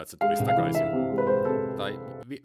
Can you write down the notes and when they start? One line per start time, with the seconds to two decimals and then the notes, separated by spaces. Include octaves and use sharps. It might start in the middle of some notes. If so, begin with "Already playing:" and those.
0.21 G#3 F5
0.40 C2
0.48 F5
0.57 E3
0.75 E3 E5
0.93 C3
1.10 G#3
1.18 B4
1.27 G#3 C5
1.45 C3 A4